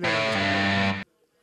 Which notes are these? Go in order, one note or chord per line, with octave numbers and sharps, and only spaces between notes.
A2
G2